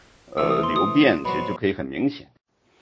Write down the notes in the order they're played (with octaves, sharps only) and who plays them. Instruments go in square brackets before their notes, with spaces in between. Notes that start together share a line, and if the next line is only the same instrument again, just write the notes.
[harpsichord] C3 E3 A3 C4 [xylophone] E6
[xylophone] D#6
C6
D#6
[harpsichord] B2 F#3 C4 F#4 [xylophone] B5